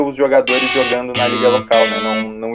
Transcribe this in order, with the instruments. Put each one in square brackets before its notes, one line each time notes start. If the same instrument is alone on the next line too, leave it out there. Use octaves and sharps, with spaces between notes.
[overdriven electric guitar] F#4 G4
A2
A3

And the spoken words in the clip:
os jogadores jogando na liga local, né? Não, não